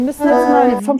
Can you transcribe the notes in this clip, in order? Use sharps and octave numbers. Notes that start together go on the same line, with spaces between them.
D4
E4
B3